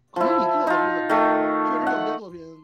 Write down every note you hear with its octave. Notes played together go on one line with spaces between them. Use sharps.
F3 E4
D#4 F4
D#3 A3
F#5